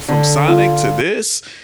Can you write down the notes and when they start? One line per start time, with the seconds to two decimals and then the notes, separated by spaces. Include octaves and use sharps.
0.09 D3
0.48 F4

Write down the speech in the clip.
from Sonic to this.